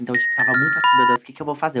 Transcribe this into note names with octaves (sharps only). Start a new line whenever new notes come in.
A#6
A6
F6
B5